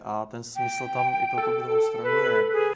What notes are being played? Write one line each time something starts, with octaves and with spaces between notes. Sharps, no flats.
G5
A4
B4
G#4